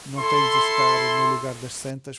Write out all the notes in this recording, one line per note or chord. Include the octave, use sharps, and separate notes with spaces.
E4 A4 C6